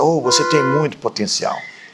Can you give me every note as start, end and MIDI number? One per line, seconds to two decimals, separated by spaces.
0.24 0.82 65
0.24 0.82 71